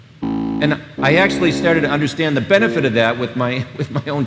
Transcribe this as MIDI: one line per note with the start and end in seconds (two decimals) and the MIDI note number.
0.22 0.73 33
0.98 2.25 37
2.59 2.83 46